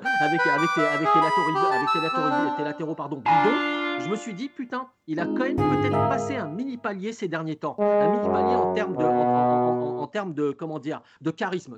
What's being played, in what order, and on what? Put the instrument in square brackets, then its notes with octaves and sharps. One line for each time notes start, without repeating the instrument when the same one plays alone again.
[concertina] G5
B4
D6
E5
G#4
B5
G4
A5
E6
C4
D4
[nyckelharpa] D4 [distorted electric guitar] F4 [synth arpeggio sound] G#5 A#5
[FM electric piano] G#3 D#4 [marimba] C4 F4
[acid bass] G#2 [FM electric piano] D3 [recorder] G#4
[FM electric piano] G#3 E5 [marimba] A#4 F5 A#5
[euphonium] G#3
F#2
B2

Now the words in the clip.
avec, avec tes, avec tes avec latéraux, pardon, bidons. Je me suis dit, putain, il a quand même peut-être passé un mini palier ces derniers temps, un mini palier en termes de, en, termes de, comment dire, de charisme,